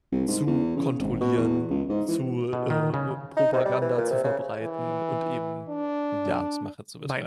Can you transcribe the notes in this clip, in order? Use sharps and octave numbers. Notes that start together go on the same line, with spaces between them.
C2
G#2
E2
C#3
G#1
B2
E2
C#2
G#2
E3
B2
D#3
C#3
D#4
C3
G3
E3
A#2
C3
C#3
E3
D4